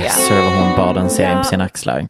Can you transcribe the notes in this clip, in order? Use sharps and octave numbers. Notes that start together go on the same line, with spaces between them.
A3 C4 F#4
B3 D4
A3 C4